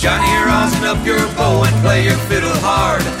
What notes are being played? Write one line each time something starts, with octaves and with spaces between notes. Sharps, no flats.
B5
B3
A2